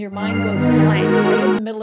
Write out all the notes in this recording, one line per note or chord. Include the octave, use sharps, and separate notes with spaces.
G2 F6 C7
D#3 B3 D#4
G#3 F#4 A#4